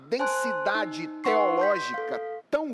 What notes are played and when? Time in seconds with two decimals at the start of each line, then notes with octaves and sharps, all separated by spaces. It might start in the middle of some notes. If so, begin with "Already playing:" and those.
0.19 C5 G#5 A5 C6 F#6
0.75 D#4
1.24 D#4 B4 F#5 C6 C#6 C7
1.60 C6 G6 B6
1.94 A4 F5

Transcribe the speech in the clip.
densidade teológica tão